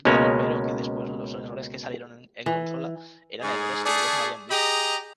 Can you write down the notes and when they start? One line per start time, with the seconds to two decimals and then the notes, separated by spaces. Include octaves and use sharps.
0.05 C#2 B2 G#3 A#3 C#4
2.46 E3
3.41 G#2 G#4
3.85 A3 D4 G#4
4.51 G4 G#4 D#5 A#5